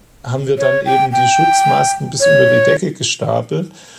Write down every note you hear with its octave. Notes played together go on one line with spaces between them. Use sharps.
C#5
G5
G5
C#5